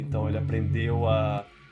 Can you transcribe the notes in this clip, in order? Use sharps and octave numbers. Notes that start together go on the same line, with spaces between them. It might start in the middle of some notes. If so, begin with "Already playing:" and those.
Already playing: C#3
F#2
D4
C#3
F#2
C#3
F#2
C#3 C#4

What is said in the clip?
Então ele aprendeu a,